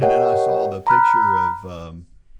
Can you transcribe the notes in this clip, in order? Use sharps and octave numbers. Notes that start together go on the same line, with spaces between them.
G4 A#4 C#5 D#5 F#5 G5
A#5 B5 F6 F#6